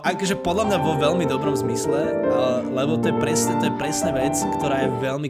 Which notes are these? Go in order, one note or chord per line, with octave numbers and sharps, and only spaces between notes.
G3 A5
C4
F2
C3 G5
A5
G3 G5
A#4
C4
A3 A4
G2 G4
G2 A4
E3 A#4
A3 D5
G2 C5
A#3
D4
A#2
G3 A4
A4
A#3
A#4
D4 A5
G3 A5
D4 G5
E2 E5
D3 G5
G3 A5
D4 G5
G3 A4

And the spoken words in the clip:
akože podľa mňa vo veľmi dobrom zmysle, ale, lebo to je, presne, to je presne vec, ktorá je veľmi